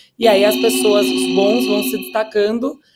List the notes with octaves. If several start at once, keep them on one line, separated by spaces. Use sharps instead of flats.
B3 C4 F#4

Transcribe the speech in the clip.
E aí as pessoas, os bons vão se destacando